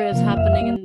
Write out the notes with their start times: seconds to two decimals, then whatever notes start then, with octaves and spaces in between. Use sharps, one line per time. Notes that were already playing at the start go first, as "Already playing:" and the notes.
Already playing: F5
0.12 C3 F3 A#3
0.37 F2 E5
0.53 F5
0.61 A#3